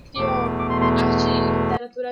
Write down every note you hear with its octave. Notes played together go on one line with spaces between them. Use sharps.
E2 B2 A3 D6
D6
C6
C6